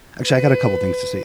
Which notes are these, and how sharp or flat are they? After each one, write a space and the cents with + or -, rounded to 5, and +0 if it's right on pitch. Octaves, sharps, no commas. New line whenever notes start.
B4 +30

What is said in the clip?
actually, I got a couple things to say.